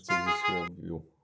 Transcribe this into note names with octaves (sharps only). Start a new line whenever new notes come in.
F4
G#4
G#4